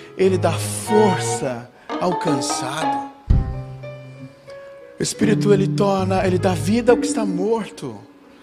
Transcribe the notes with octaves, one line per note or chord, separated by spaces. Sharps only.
G#2
A#2 A#4 F#5
A#3 D4 D#4
A4
D4 G#4
D#4 G5
C#4 D5 G#5
C3
D3 F3 F#3 D4
G#2
A#1 G#2
C#4 D4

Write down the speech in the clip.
Ele dá força ao cansado. O Espírito, Ele torna, Ele dá vida ao que está morto.